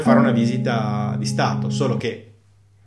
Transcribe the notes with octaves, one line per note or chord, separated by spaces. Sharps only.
C3 G#3 A#3 D5